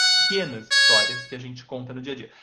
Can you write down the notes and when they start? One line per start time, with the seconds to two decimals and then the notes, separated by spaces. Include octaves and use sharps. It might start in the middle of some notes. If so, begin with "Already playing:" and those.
Already playing: F#5
0.71 C#5